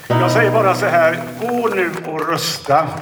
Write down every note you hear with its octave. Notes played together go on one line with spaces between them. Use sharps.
B2 D#4 E4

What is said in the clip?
Jag säger bara så här, gå nu och rösta.